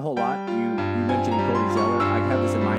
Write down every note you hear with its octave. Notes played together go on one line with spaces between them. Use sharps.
G3 G5
F4
G2
C4 G#5
A#5
G3
C6
F4
C#6
G2 E6
C4
G3